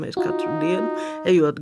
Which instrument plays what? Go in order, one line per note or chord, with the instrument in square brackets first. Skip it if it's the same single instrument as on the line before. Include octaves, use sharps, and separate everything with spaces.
[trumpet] D#4 [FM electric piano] F4 F#4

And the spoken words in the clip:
mēs katru dienu, ejot